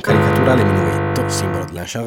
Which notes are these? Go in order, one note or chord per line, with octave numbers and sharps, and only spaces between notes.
G1 G#3